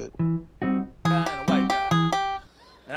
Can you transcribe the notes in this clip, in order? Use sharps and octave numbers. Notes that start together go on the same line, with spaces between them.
E3
G3 C4 D#4 F#4
E3 G#4
G4
G3 C4 D#4 F#4 G4
G4
E3 G#4
G4